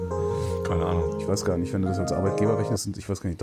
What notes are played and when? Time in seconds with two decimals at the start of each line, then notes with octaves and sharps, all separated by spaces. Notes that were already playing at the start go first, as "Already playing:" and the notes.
Already playing: F2 A#4
0.11 G#4 C5
0.30 F2 A#4
0.50 A#4
0.69 D#3 C5
0.80 A#4
0.91 G#4
1.02 A#4
1.08 G#3
1.47 C3
1.86 C3 F5
1.99 D#5
2.13 D5
2.26 D#3 G#4 C5
2.45 A#4 D5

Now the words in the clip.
Keine Ahnung. Ich weiß gar nicht, wenn du das als Arbeitgeber rechnest, sind, ich weiß gar nicht,